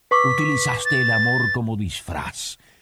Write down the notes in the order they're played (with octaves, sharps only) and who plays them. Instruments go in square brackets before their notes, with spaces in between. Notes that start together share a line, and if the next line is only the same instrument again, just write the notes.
[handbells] B4 C#6 D6 [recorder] B6
[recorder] A6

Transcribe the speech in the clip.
Utilizaste el amor como disfraz.